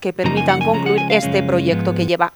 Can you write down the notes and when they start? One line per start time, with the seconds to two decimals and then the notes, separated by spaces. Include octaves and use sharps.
0.24 F#2 C#3 F3 A#3 D#4 A#5
0.37 G#5
0.49 F#5
0.61 G#5
0.73 C#3 F3 G#3 C#4 A#5
0.86 F#5
0.98 G#5
1.10 F5
1.22 F#2 C#3 F3 G#3 C#4
1.72 G#2 F3 G#3 B3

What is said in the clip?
que permitan concluir este proyecto que lleva